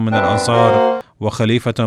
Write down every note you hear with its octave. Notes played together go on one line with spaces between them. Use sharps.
F#2 B3 C4 D4 E5
A#3 F#4 C5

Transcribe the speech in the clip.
من الأنصار وخليفة